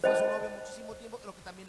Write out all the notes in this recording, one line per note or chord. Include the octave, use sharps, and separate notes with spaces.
C5 D#5 A5